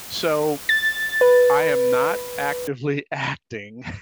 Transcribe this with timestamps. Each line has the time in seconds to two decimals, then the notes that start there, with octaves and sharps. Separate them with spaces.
0.69 A6
1.21 B4